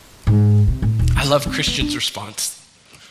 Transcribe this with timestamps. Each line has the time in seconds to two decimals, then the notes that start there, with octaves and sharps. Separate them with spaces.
0.27 G#2
0.68 C3
0.82 A2
0.99 D#1
1.16 C#3
1.46 C4
1.67 B3
1.81 D4